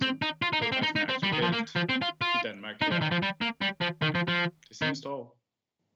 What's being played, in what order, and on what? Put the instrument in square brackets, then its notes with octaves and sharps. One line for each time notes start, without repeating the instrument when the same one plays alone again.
[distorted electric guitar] C4
D#4
F4
D#4
A#3
C4
D#4
D#4
C4
G3
D#3
F3
A#3
F3
C4
F4
F4
D#4
F3
D#3
F3
G3
A#3
G3
F3
D#3
F3
F3
D#3